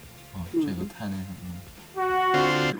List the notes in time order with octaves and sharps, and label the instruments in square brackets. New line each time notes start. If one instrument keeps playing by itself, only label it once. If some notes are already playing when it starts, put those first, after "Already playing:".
[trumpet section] F#4
[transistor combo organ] D3 C4 F4